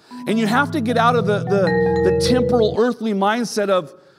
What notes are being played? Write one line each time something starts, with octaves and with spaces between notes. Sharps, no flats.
B3
E3
G#2
G#2
E3
B2
B2
F#3
E2 A#4
E2
A#4
C#3
B4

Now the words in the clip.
And you have to get out of the, the, the temporal, earthly mindset of